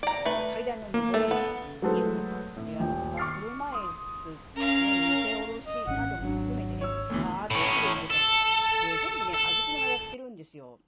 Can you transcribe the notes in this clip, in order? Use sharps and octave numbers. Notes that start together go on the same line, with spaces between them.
D5 A#5
A3 B4
A#3
A3 A4
B3
F#3 G#3 A3 A4 B4 C5
A2
D#1 G5
C#6 D6 F6 A6 C7
C6 D#6
C#4 A#4 F5
D#5
G#1 C3 C#4 F#5
G#1 F#3 D4
C#5 E6
D2 B2 E3
A2 C#4
A4
A4